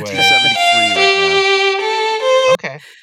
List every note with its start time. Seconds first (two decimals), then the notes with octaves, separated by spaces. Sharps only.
0.16 G5
0.58 F5
0.98 G4
1.81 A4
2.22 C5